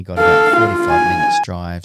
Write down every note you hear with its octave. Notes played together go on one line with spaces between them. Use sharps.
A4 F5
F4
G#5